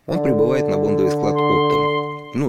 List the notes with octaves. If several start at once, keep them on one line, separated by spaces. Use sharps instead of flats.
D3
C6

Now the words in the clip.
он прибывает на бондовый склад оптом. Ну,